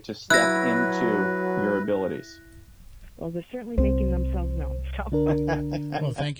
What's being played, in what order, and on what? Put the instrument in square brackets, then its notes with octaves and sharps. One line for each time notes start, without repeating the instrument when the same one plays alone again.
[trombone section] F#3 [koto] E4 [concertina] B4 [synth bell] F#6 A#6
[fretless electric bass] C2 C4 [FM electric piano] C5
[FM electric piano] D3 D4 A#4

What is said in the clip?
to step into your abilities. Well, they're certainly making themselves known. So, well, thank